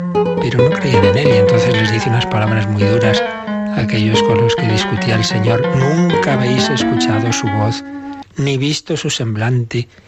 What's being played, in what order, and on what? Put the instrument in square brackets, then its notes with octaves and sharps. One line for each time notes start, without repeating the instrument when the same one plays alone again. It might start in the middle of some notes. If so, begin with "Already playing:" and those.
Already playing: [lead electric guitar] F3
[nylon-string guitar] G#4
B4
A#4
B4
[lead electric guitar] G3
F#3
[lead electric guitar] G3 [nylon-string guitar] A#4
[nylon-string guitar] B4
B4
[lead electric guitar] F#3
F3
A3
G#3
G3
F#3
G3
[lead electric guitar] G3 [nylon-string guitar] B4
[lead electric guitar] G#3
A#3
A3
G#3
[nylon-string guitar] A#4
[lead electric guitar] F3
F#3
G3
F#3
F#3
F3
F#3
[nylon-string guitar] B4
[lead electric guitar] F3
F3
F3
G3
[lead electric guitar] F#3 [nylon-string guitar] A#4
[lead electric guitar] G#3 [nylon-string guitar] G4
[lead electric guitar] G#3
[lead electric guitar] G#3 [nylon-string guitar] G4
[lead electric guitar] A3
[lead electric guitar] A#3 [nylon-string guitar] E4
[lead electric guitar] B3
C4
C4
C#4
C#4